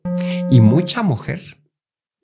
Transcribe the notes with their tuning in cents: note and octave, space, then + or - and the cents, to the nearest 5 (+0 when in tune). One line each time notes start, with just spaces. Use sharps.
F3 +40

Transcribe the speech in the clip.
Y mucha mujer